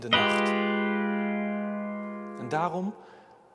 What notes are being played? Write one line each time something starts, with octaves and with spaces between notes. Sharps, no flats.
G#3 F4 G4 B4 D#5